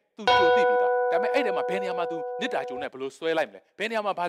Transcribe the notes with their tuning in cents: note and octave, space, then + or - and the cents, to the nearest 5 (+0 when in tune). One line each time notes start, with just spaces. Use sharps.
B4 +0 F#5 +0